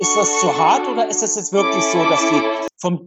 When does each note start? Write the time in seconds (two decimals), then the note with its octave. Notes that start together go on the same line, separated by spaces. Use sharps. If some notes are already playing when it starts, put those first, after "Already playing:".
Already playing: D4 F#4 A4 C#6
0.31 C#6
1.57 C#4 E4 A4 D6
1.99 D6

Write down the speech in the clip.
Ist das zu hart oder ist es jetzt wirklich so, dass die vom